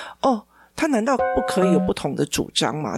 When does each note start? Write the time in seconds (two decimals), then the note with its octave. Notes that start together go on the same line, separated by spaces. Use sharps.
1.19 C5 F#5
1.62 F#3